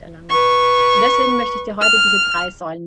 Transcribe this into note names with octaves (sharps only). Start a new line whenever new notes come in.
B4 C#6
F6